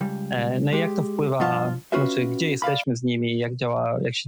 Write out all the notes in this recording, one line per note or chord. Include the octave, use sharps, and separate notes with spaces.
C#2 G3
G#3 G4
G2 F3 F4 A#4 A5
C#4 F4 F#4 B4 E5
D5 D#5 F5 B5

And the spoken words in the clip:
e, no i jak to wpływa, znaczy gdzie jesteśmy z nimi, jak działa, jak się